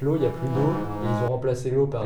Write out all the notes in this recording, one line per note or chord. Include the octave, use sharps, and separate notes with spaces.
E3
E3
G#2
G#2
G#2
G#3